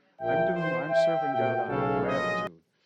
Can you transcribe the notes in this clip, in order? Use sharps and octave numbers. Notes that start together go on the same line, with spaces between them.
A#1 A#2 E5 G5
E3 C5
E5 G5
A#2 A3 F#4 G5
B1 A2 C#3 C#4 A4 F5
A#1 B2 F#3 G#3 D#5